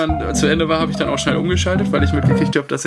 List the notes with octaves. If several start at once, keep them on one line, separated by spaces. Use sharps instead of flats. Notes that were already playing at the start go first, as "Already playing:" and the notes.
D2 F5
D3 G3 B3
D2
D3 G3 B3
D#5
D2 E5
D3 G3 B3
F2
C3 D#3 G3 B3
F2 F5
E5
C3 D#3 G3 B3
A#4